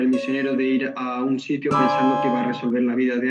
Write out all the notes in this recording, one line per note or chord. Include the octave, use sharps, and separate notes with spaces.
C#5
D2 D3 C5 D5 G#5 B5 D6 E6